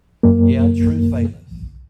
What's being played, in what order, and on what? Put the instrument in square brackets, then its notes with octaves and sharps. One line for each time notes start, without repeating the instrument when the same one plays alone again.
[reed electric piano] F#2 A#3